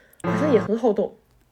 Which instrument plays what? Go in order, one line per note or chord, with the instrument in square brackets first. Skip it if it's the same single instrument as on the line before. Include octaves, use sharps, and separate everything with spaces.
[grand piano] A2 F3